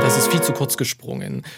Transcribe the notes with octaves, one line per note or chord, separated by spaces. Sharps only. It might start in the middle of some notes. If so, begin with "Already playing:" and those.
Already playing: G#3 B3 F4 A#4 C#5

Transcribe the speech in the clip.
Das ist viel zu kurz gesprungen.